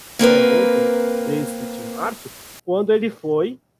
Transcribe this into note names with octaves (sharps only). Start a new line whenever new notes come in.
A#3 C4 A#4 B4